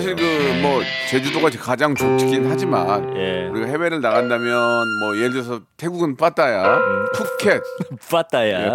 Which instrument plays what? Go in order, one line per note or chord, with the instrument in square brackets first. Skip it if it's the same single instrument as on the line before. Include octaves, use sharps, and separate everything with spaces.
[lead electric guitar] D#4 D5
F2
C5 E5
D#4 F#4
[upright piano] C3 D7
[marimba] B4 D#5 [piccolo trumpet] F6
[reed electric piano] B4 C5 E6 F6